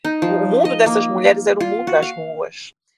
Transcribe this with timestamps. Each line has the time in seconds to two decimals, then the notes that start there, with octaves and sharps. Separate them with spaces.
0.05 D#4
0.22 F3
0.65 D#5
0.86 A#3
1.60 F4
1.87 F#4
2.02 F5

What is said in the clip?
O, mundo dessas mulheres era o mundo das ruas.